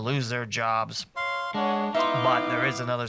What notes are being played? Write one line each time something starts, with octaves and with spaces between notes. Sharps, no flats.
C#5 F5 C6
G#3 D4 C#5 F#5
B3 D#4 E4 E5 F5 C6 D6